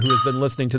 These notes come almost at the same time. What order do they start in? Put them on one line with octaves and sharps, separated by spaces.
G7 F#7 D#6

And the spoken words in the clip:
who has been listening to